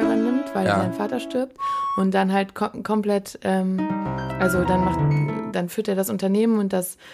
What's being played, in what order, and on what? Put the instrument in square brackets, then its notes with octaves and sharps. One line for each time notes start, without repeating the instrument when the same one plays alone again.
[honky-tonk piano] C#4 E4
[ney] C#6
[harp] D#4
G3
C2
G6
E5
F6
E2
A#5
E4
D3
C#7
A3